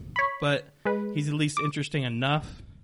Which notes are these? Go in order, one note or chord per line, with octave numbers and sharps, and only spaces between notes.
C#5 B5
G#3 B4
D6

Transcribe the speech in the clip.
but he's at least interesting enough